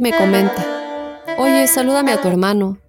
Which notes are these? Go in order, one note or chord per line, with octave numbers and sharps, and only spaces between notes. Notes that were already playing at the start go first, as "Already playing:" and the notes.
E4
D4
A#3
B3
D4
E4
E4
C#4
D4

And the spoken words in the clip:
me comenta, Oye, salúdame a tu hermano.